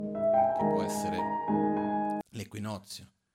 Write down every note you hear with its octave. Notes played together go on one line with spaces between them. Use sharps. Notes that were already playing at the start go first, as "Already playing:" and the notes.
Already playing: D#3 G#3 D#4
E5
G5
G#5
G#5
D#3 G#3 D#4 A#5
G#5
A#5
D#3 G#3 D#4 G#5
G#5